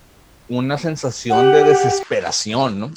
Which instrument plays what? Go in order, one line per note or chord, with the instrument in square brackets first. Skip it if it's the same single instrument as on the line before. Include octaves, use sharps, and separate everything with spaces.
[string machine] G4 [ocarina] F#5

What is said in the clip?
una sensación de desesperación, ¿no?